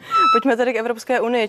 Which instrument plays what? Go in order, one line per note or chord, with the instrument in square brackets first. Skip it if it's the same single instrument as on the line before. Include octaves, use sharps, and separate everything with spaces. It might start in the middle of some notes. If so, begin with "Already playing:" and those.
[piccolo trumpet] E6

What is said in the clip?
Pojďme tedy k Evropské unii.